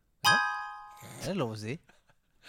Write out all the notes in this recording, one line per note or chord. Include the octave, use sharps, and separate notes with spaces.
G#5 B5 C6 D#6 G6 G#6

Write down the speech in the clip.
Ja. Er lov å si?